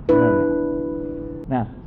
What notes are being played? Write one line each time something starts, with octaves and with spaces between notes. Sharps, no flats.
D4 E4 B4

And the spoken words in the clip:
Benar ya nah